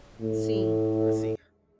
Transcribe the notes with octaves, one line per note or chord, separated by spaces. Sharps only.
A2